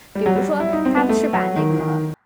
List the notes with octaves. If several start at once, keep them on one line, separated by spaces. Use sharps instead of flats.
G3
F#3
G3
E4
D#4
C4
B3
A3
F#3
D#3
E3
D#3